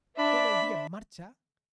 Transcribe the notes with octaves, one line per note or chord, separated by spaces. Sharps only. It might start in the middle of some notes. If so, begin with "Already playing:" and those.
D4 C5 D5 E5 B5